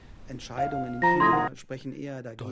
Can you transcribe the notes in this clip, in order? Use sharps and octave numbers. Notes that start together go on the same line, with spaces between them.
F5
F3 A#5 A#6
A2 C6 D#6 G#6 A#6
D#3 F#5